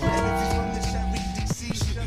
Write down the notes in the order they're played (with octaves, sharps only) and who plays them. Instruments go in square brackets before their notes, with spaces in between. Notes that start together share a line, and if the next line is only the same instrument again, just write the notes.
[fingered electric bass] B1 [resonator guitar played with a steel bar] E4 A#4 [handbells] C#6
[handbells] F#5 G5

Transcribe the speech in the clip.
And if you from the Cherry, DC sugar.